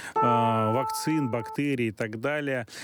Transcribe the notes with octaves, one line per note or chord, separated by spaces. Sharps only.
A4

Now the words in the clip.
а, вакцин, бактерий и так далее.